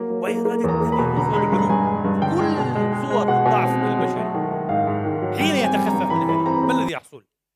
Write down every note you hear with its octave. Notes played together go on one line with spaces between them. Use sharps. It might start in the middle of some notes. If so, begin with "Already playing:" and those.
Already playing: F#3 A#3
F#3
A#3
A#3
E2 A#5
A#3
B5
B2
D3 A#5
G#3 B5
G2 A#5
G2 G#5
G#3
G2
D3 G5
G#3
B2
G#3
G#3
G#3
B2 F#5
B2
C4
G#3
F#3
A3
D#3
D#3
G#2 F5
G#2
D#3
F#3
G3 G5
C4
G#5
G3
A#5
G2
E3 B5
E3 B5
C4 A#5
C4